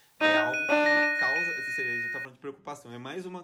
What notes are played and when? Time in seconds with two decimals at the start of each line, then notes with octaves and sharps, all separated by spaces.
0.21 D#4 D#7
0.37 F#6
0.54 D#7
0.70 D4 D#7
0.86 A#6
1.03 D#7
1.19 A#6
1.36 D#7